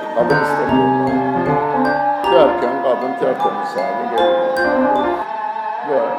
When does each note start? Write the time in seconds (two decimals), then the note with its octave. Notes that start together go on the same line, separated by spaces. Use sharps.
0.19 F3
0.30 D3 G6
0.68 C3 A#5
1.07 C3 F5
1.35 F3
1.46 D3 F5
1.73 C4
1.85 D4 G6
2.24 G4 A#5
2.32 F4
2.39 D4
2.47 F4
2.62 F5
3.02 F5
3.40 D6
3.78 F5
4.17 F4 C5
4.56 F4 G6
4.64 D4
4.73 C4
4.81 D4
4.96 D4 D6
5.03 F4